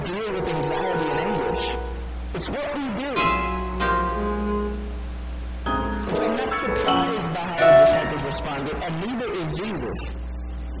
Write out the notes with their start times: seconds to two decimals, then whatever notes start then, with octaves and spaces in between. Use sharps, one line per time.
0.25 F4 G#4 A#4 B4 F#5
3.16 F#3 F4 G#4 E5
3.80 F3 A#3 G4
4.14 G#3
5.66 D2 G#2 C4 D#6 G#6 G7
6.12 D#4 G#4 A4 B4 C#5 E5
6.29 A3
6.51 C#6 E6 G#6 A6 C#7
6.68 G#3 A4 B4 C#5
6.85 F#2 F3 F#5 C#6 E6 F#7
7.58 D4 F#4 D#5 E5
7.89 E3 A#5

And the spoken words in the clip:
deal with anxiety and anguish. It's what we do. And so I'm not surprised by how the disciples responded, and neither is Jesus.